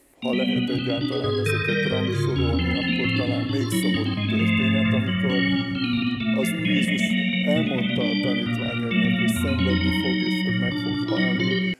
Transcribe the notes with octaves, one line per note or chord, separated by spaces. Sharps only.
A#3
G3 B3
B2
C#4
B2 C4
C#4
B2 D4
G#4
G#2 G#4
D#3 A4
G3 A#4
G#2
F#4
C#3 F4
E2 C#4
C#4
F3 C4
C4
C#4
F3 C4
A#3
B3
A2 C4
D4
A2 C#4
A2 D4
F4
F#3 E4
D4
G#2 C#4
C4
G#2 G#3
A3
F3
G#2
A#2
F#3
A#2 C#4
A#2
A#2 C4
B3
A#2 A#3
B3
A#2 A3
F3
F#3 G#3
A3
F#3 G#3
A3
F#3 A#3
F#3
B2 A3
G#3
G3 A3
A#3
G3 D4
B2
A#2 A#3
A#2
F#3 A3
A#3
A#2 A3
F2 A#3
B3
F#3 C#4
D#4
F#3
F#3
F#3
A#2
A#2 D4
A#2
E4
F#3 D#4
F#3 F4
G4